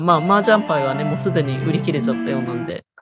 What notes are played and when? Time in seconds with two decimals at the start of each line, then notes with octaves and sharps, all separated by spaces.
0.09 F3 F5
0.26 F3 E5
0.43 D4 A5
0.51 A#5
0.60 D4
0.69 A5
0.76 D3 F5
0.93 G3 E5
1.10 C3
1.28 C3
1.44 C3 G4
1.61 G3 A4
1.78 E3
1.95 A#3
2.12 A#3 E4
2.29 E3 E4
2.46 E3 F4